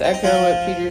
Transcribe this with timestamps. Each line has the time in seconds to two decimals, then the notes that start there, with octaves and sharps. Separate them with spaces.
0.04 C4
0.14 D#4
0.24 F3 F4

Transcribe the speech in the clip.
echo what Peter